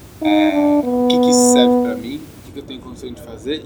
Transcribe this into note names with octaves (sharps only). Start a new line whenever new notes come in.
D#4
D4
B3